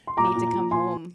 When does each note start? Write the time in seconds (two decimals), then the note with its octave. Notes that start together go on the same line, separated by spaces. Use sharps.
0.07 C6
0.17 A#2 A#5 D6
0.35 A#2
0.53 A#2
0.71 A#2 G#5 C6